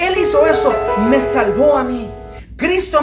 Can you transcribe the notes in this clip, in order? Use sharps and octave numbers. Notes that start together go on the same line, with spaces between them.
G#4
A4
F#5
E5
B4
G#4